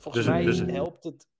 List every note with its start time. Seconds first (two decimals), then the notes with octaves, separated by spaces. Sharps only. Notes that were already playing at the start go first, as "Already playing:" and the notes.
0.24 F#1 F2 F3 B3 G#4
0.48 F#4